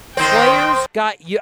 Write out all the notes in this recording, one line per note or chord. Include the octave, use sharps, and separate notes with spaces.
D#3 C4 C5 G5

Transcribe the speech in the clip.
players got you.